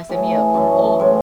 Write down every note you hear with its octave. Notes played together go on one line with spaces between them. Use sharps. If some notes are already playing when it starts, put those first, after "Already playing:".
Already playing: E5
A2 E3 A3 G#4
G#4
F#2 E3 A3
A2 G#3